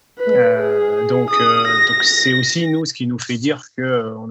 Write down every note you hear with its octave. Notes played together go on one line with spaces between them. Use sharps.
B4
G#4
D#6
A#6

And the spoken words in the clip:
Euh, donc, euh, donc c'est aussi nous ce qui nous fait dire que euh, on